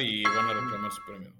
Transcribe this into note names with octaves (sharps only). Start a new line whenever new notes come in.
C#6 E6 G#6 C7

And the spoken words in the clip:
y van a reclamar su premio.